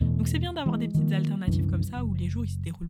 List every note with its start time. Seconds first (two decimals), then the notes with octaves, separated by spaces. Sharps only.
0.01 E2 B2 E3 A3
0.66 E3 G#3
0.94 D#3 F3 A#3
1.48 C2 F#2 D3 E3
1.97 F#1